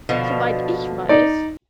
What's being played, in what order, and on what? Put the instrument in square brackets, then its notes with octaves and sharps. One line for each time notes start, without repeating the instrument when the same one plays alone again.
[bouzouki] B2 D3 F3
[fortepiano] D#4 D5